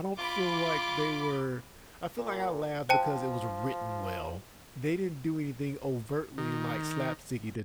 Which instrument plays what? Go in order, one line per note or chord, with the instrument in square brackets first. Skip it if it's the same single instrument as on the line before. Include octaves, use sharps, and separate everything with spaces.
[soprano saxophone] F4 [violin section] B5 D6
[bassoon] A#2
[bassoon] F3 [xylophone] C5 G5 A5
[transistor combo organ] D#3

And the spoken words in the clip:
don't feel like they were. I feel like I laughed because it was written well. They didn't do anything overtly like slapsticky to